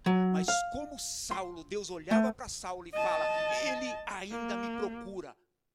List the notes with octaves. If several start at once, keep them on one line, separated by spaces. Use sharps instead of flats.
F#3
F5
C6
A3
D#5 A5
A#3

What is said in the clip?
Mas como Saulo, Deus olhava para Saulo e fala: Ele ainda me procura.